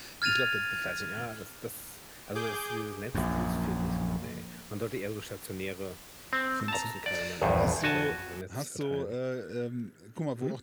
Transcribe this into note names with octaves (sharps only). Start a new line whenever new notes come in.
F6 G#6 A6 D#7 F7
G#4 D6 G6
A#1 F#2
C4
A5 A#5
D5
A#1 E2 G2
F#4 G#5 A5